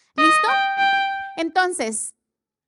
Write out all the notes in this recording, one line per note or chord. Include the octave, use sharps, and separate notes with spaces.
D#5
G5
G5